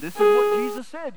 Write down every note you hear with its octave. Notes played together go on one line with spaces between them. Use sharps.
G#4